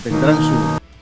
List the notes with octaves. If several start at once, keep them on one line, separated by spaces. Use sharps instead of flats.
B2 D#3 F#3 A#3 D#4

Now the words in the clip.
tendrán su,